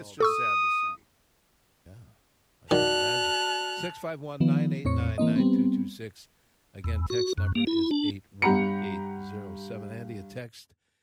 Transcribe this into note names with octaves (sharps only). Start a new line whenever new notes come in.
A4 C#6 D#6 E6
D#3 F#4 D5 A5 F6 F#6
D#3 F3 B3
E2 A2 C4 C#5 C#6 C#7
E3 A#3 C4 D#5
G3 B3 C4
E2
F#4
F#2
A#3
E4
D4
G2 G4 F#5 A#5 B5 C#7